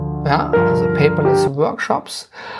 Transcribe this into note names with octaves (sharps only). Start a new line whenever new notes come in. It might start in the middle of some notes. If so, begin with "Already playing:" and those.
Already playing: D2 D3 F3
G2 D3 F3 A#4
G4